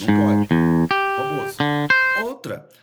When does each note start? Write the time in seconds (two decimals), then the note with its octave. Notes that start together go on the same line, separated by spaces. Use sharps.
0.08 G#2
0.51 E2
0.91 G4
1.60 D3
1.90 C5